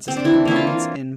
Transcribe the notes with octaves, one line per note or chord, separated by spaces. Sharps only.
C4
D4
E3 E4
A#3 E4
F4
E3